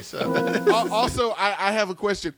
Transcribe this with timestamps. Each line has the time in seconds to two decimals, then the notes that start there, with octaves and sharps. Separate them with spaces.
0.24 E3 F3 A#3 C4 B4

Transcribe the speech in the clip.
So. also, I, I, have a question.